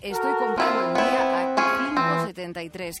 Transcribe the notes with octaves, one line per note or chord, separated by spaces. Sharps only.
F#4 A4 A#4
F3 C4 E4 F4
B3 E4
F3 C#4 G#4
E3 C4